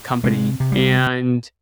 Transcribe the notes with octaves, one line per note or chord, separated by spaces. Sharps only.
C3 G#3
C3
G3